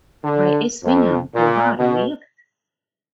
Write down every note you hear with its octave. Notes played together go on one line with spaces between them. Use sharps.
D3
F2
A#2
B2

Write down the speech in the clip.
vai es viņam to varu liekt?